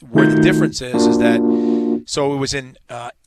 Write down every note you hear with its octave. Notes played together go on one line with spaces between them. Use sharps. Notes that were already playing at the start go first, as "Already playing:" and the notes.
D#3 A3 D#4 F4 F#4 G6
A#3 D4 F4 F#4